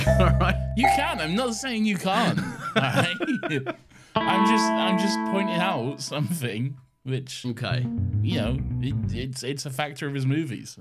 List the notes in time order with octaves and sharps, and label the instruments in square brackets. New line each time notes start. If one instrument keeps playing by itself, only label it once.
[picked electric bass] C2 [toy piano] D#5 E5
[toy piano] F5 G5
[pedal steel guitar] A3 E4
[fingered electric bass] B2
A#3
F#2
G#2
A#3
C2
B1
B2
A2
F#1